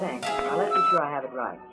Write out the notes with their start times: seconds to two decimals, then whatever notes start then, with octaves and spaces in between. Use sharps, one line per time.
0.23 G#4 E5 F5
0.71 E6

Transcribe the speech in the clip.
Thanks. Now let's be sure I have it right.